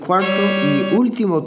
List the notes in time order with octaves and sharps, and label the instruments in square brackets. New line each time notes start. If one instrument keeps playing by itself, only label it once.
[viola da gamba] G3 [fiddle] C#5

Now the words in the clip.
cuarto y último